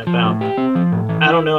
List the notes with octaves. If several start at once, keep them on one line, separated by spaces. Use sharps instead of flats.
F3
A2
G4
C4
F3
A2
E3
E4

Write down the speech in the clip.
about I don't know,